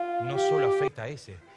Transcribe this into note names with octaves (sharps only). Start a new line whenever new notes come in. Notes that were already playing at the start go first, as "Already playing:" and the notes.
Already playing: F4
G4